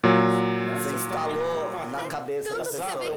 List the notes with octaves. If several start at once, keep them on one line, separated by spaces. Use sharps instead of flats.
A#2 F#3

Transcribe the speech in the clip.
Isso. Né? Você Você instalou na cabeça Tanto da Exato, vê é pessoa.